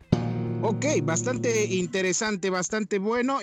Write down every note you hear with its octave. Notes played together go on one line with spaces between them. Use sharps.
A#2 D#3 F3 F#3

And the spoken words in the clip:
Ok, bastante interesante, bastante bueno.